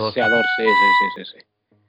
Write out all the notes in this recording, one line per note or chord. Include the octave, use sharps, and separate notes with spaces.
F#5
B5